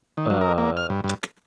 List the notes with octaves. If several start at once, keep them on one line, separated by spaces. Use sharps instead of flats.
D#3
F#3
A#4
A#3
F6
G2
G2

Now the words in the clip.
uh